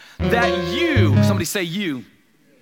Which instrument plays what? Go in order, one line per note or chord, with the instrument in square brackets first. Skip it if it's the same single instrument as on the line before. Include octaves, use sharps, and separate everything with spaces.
[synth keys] E2 F3 F#3
F4 C5 C#5
[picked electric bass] G#2
[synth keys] C#3 G#3